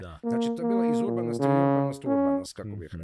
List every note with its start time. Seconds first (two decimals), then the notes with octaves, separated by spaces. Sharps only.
0.23 A#3
0.61 A#3
1.07 A#2
1.39 C#3
2.06 C#4